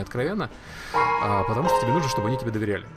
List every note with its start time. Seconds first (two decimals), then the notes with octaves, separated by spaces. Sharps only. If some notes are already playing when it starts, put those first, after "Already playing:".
0.94 A#4 G#5 B5 C#6 C7
1.63 G#4 C5 A#5